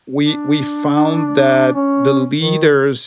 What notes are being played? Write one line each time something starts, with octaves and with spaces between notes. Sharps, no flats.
D4
C#4
D#3